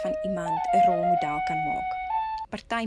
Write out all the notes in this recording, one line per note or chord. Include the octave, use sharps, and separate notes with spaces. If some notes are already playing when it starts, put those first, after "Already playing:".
Already playing: D#5
A5
F#5
F5
D#5
F5
F#5
A5